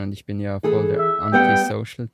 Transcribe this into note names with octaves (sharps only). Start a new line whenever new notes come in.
E3 G#4 A4
E5
G3 B3 F#5 G5